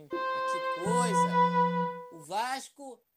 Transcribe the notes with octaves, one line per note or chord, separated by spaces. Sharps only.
F4 C5
F3 B4